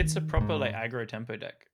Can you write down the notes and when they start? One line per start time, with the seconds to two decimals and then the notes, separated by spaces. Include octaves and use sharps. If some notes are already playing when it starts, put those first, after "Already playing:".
0.01 D#3
0.37 B2
0.40 G#2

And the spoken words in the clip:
it's a proper like aggro tempo deck.